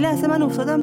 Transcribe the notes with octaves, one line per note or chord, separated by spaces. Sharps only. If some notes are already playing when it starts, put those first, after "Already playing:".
Already playing: C#3
F3
A#3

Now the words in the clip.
لحظه من افتادم